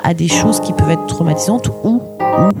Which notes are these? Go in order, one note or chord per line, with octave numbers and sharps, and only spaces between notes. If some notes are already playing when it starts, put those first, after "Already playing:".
Already playing: G#2
G2 D3 F3 G#3
G#4
G#2 D#3 G#3
G#2 G3 G4
D#4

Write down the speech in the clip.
à des choses qui peuvent être traumatisantes ou ou,